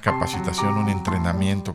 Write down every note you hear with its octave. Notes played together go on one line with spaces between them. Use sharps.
C3 A5 C6
F#3
C3 A#5 D6
F#3
A2 A5 C6
G3